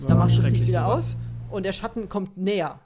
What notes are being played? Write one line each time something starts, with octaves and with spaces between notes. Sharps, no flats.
A#1 A#2 F3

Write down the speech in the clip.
Dann Ach, macht sie das Licht wieder sowas. aus und der Schatten kommt näher.